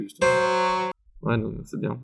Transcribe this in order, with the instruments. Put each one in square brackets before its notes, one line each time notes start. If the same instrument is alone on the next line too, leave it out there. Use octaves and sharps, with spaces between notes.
[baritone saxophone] F#3 [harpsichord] C5